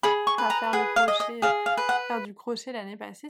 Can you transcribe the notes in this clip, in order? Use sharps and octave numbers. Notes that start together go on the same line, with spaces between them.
G#4 B5
C#6
B4
A#5
G#4 F#5
F5
D#5
D#5
G#4 F5
F5
B4
F#5